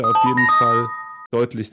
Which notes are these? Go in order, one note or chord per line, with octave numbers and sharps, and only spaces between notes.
D#6
A5
B5
A#6
D#6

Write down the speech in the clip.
da auf jeden Fall deutlich